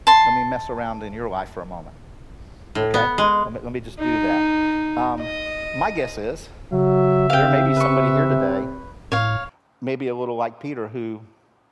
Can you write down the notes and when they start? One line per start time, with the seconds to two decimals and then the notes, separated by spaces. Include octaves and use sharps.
0.07 A5 C6
2.75 A2
2.94 B3
3.18 G#3
3.99 D#4
5.20 D#5
6.72 C#3 F#3 E5
7.30 C3 F5 G5
7.76 B4 C#6
9.12 A2 C#5 F5